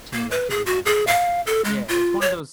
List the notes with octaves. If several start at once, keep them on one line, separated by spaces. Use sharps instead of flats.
A#3
B4
G#4
F#4
G#4
F5
A4
G#3
F4
C#5